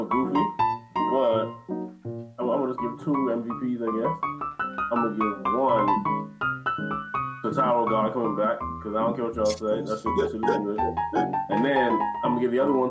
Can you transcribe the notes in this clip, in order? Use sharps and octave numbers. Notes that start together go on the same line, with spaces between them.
B5 C#6
F#3 A#3 D#4
A#5 C6
A#2 A5 B5
F#3 A#3 D#4 A#5 C6
A#2
F#3 A#3 D#4
A#2
F#3 A#3 D#4
D3 B5 C#6
G3 C4 B5 C#6
D3 C#6 D#6
G3 C4 C6 D6
B5 C#6
D3 C#6 D#6
D6 E6
G3 C4 E6 F#6
D#6 F6
D3 D6 E6
C#6 D#6
G3 C4
C6 D6
C3 B5
C6
A5 B5
D#3 G#3 C#4 B5 C#6
C3 D#6 F6
E6 F#6
D#3 G#3 C#4
D6 E6
C3 C#6 D#6
D#3 G#3 C#4
C3 C#6 D#6
D#3 G#3 C#4 C6 D6
E2 C6 D6
C#3 F#3 A#3 D4
E2
C#3 F#3 A#3 D4
E2 B5 C#6
C#3 F#3 A#3 D4 G#5 A#5
E2 G5 A5
G#5 A#5
C#3 F#3 A#3 D4 F#5 G#5
G5 A5
D#3 G#5 A#5
G#5 A#5
G#3 C4 E4 B5
G#5 A#5
A#5
D#3 A5 B5
G#3 C4 E4 A#5
B5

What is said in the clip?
a goofy, but I'm, I'm gonna just give two MVPs. I guess I'm gonna give one to Tower of God coming back because I don't care what y'all say. That shit, that shit is good. And then I'm gonna give the other one